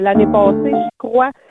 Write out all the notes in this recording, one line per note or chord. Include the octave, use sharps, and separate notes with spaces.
D#2
D3 A3
F5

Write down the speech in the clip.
l'année passée, je crois,